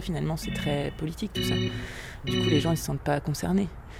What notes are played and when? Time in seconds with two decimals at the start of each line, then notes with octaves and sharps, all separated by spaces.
0.42 C3 F#3 A3
1.35 A2 F#3 B3 F#4
2.27 A2 F#3 B3 F#4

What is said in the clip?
Finalement, c'est très politique tout ça. Du coup, les gens ne se sentent pas concernés,